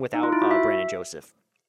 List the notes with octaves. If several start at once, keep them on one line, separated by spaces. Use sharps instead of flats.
D#4
F4
E4
F#4
E5